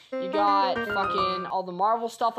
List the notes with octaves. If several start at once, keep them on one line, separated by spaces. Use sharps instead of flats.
C4
D#4
D4
C4
A#3 G6
G#3 F6
G3
F3 D#6
D6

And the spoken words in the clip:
you got fucking all the Marvel stuff.